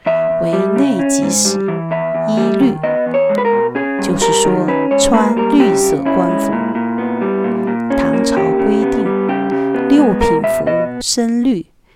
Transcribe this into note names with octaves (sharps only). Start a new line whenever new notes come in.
E2 E5
E2
G3
C#3
C#4
G#2
G3
E3
E2 E5
E2
G3
D#3
B3 D#5
E2
C#5
G#3
B4
A#4
B2
C#4 G#4
G2
G3 A#4
D#3
C#4 B4
G#2 C#5
A#3 B4
G3 A#4
C#3 G4
C#3
C#4 E4
G#3
A#2
A#2
B3
G3
A#2
A#2
C#4
A#3
C#3 G4
C#3
B3
G3
C#3 G4
C#3
B3
G#3
B2 A#4
B2 E5
B3 D#5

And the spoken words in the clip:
为内给使，衣绿，就是说穿绿色官服。唐朝规定。六品服深绿，